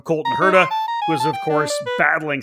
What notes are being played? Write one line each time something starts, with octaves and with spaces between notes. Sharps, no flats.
A#5
D#4
C6
A5
A#5
G#5
A5
G5
D4
D5
B4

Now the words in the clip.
Colton Herta, who is, of course, battling,